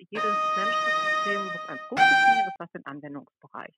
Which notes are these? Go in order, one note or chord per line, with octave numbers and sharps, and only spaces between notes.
D#5
G5